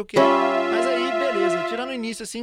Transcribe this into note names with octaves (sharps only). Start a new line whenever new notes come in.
G3 C#4 F4 E5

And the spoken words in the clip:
o quê. Mas aí, beleza, tirando o início, assim,